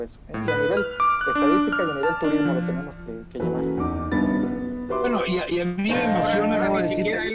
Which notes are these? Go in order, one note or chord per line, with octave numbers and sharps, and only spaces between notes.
A2
B4
F6
D6
F#6
D4
F6
A5
D4
F3
F#2 E3 F#3 A#3 A4 B4
E2 D#4 D6
F#1 G2 D#3 B3 B5 A6
B3
F#4 G4 B4 E5 C6 D6
A#2 F3 A3 D4 D#4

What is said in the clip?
eso. ¿eh? Y a nivel estadística y a nivel turismo lo tenemos que, llevar. Bueno, y a, mí me emociona. ni siquiera hay